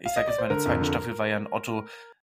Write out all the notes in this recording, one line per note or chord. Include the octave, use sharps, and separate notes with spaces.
F5
D#5
D5
C5
D3 A#4
F2
D3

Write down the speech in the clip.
Ich sage jetzt mal, in der zweiten Staffel war ja ein Otto